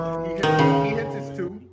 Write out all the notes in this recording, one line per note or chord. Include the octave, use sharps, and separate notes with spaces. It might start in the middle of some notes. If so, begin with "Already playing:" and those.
Already playing: E3
D#3
C#3